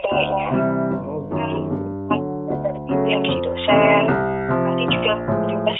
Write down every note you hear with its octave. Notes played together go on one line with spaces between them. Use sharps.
D2
C3 E3 G3
G1
F#2 D#3
G2
D3 F#3
D2
C#3 F#3 A3
F2
C3 E3 A3 C#4
C2
C3 F3
A#1
A2 F3 G#3